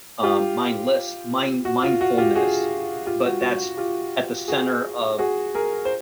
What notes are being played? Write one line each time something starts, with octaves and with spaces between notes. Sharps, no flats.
F4 G4
F#4
F4
F#4
F4 G4
F#4 G#4
F4 G4
F#4
F#4
F4 G4
F#4 G#4
F#4 G#4
G#4 A#4
C5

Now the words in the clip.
Um, mindless, mind, mindfulness, but that's at the center of